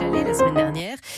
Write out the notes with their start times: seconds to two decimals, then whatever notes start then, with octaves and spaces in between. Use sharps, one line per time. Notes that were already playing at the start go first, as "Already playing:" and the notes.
Already playing: C#2 C#3 F3
0.13 D#4 D#5
0.26 A#4
0.39 C4 C5
0.56 D#4 D#5